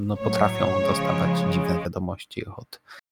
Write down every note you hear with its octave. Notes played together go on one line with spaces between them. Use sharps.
A2 F#3 C#5
C#3 F3 G#3
C#3 G#3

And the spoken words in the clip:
no potrafią dostawać dziwne wiadomości od